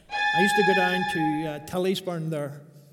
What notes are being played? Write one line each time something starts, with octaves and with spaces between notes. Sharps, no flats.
G#5 A6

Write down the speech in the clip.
I used to go down to uh, Tillysburn there,